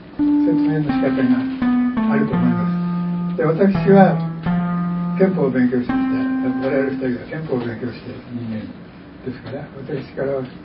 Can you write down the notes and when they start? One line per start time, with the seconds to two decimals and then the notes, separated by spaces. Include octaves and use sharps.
0.19 D4
0.89 C4
1.62 B3
1.97 A3
2.33 F3
3.75 E3
4.46 F3
5.89 C4